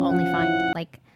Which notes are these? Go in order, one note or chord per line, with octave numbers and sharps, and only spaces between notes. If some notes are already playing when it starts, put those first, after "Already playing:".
Already playing: F3 C#4
F3 F#5
E4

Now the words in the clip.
only find like